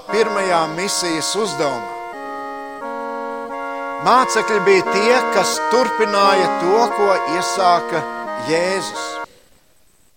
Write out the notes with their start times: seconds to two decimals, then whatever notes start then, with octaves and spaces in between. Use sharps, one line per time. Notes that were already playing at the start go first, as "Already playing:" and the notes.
0.08 G#3 D#4 C#5 F5
0.75 D#4 C#5 F5
1.43 F4 A#4 F5
2.12 C#4 G#4 D#5
2.80 A#3 C#4 A#4 C#5
3.48 C#4 A#4 C#5 F5
4.16 F4 A#4 C#5 F5
4.85 A#3 D#4 C#5 F5
5.53 D#4 A#4 D#5
6.21 G#3 C#4 G#4
6.89 F4 A#4 C#5 F5
7.56 A#3 F4 A#4 D#5
8.24 G#3 D#4 G#4 D#5
8.93 D#4 A#4 C#5 F5